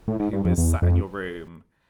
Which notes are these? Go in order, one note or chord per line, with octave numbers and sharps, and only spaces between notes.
A2
G#2
G2
F2
E2
F2